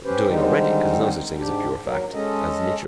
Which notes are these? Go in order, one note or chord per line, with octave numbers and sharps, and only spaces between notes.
C#4 G4 B4 C5
D3 D#3 G3 G#3 C4 D#4
G#2 D4 G4
F#3 A#3
G#3 C#4 A4 D#5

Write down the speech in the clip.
doing already, because there's no such thing as a pure fact. As Nietzsche